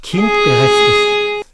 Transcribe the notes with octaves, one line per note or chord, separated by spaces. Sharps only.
G#4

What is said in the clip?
Kind bereits das,